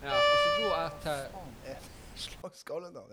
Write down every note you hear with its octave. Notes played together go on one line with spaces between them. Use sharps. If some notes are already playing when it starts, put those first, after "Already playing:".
D5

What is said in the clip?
Ja, og så dro jeg Hva faen er det slags kallenavn?